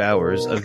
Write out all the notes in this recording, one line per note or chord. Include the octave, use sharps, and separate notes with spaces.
B2 F#3 B3 D#4 A#4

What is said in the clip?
hours of